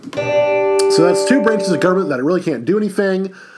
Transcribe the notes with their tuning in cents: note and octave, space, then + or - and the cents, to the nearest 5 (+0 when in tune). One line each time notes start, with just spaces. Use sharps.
D4 +0 G4 +0